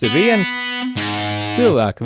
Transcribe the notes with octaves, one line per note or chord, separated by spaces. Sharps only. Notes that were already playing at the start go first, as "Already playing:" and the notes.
B3
G#2